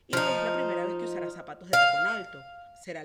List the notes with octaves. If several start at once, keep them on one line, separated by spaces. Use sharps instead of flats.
F3 D#4
F5